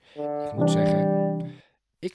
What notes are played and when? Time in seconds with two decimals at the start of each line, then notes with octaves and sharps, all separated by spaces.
0.17 D3
0.57 C3 E3 G3 D4